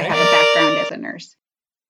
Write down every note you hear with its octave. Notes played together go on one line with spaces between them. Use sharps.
A#4 D5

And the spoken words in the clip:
I have a background as a nurse.